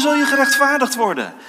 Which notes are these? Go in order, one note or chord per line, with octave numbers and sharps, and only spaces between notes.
A#5
F6
G#6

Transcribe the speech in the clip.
zul je gerechtvaardigd worden.